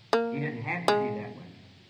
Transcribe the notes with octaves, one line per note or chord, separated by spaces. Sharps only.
A#3
G#3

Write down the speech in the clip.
He didn't have to be that way.